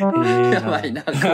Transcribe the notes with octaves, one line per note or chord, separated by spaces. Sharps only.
G3
E4
F#4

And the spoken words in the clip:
ええな。やばいな高